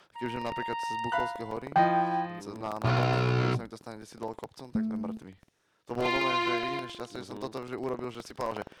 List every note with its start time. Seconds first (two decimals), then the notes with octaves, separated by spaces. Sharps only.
0.16 A#5
1.12 F5 B5 F#6
1.76 F3 E4 D#5 G5
2.84 B1
4.75 A3
6.02 F4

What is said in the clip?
kebyže napríklad cez Buchovské hory, mm-hmm. na, na Brno a keby sa mi to stane kde si dole kopcom, tak sme mŕtvi. To bolo nové, že jediné šťastie, že som toto že urobil, že si povedal, že